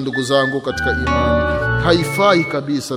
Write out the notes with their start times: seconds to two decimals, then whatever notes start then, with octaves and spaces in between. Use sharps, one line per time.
0.13 A6
0.69 D#2 G5 F#6
1.07 F#3 C#4 D4 D5
1.61 A#1 A4 F#6
1.99 C#3 C#7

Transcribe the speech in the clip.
ndugu zangu katika imani haifai kabisa